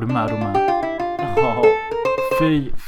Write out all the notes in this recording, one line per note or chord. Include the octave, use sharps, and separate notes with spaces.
D4
D4
F4
G4
F4
E4
F4
F4
A4
A4
A#4
C5
C5
C5